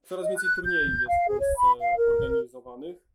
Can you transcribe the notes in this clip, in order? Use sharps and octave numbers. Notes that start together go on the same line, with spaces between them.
D#5
F#6
G6
F5
G#4
C#5
B5
F5
A#4